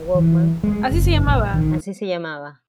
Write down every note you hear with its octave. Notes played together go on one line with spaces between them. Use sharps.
E3
G#3
F#1
A#1
D#3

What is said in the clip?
Walkman. Así se llamaba. Así se llamaba.